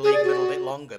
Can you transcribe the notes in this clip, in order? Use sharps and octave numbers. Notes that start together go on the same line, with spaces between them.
G#4
D5
F#4